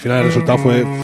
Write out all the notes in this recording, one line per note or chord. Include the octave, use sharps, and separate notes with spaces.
E3
C#3